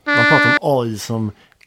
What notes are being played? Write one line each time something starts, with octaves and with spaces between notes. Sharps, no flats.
D4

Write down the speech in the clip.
Man pratar om AI som